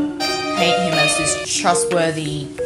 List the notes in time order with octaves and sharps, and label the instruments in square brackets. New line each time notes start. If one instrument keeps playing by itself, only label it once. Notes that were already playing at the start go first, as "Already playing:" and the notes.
[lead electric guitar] D#5 [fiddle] G5
[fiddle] F5
[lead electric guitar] D5 [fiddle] D#5
[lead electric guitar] D5